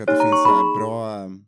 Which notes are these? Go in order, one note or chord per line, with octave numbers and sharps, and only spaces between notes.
A#3 D#4 G4 C#5
A#5
C#6
A#3 D#4 G#4 B5